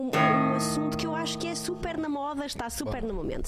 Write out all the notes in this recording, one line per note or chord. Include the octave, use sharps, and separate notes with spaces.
A2 D#3